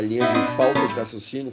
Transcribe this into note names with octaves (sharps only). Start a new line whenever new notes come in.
B3 D#4 E4 F#4 E5
B3 C4 D4 D#5
B2
C#4 D#4 G4
F3 B3 C#4 A4 A#4 C#5
G3 A3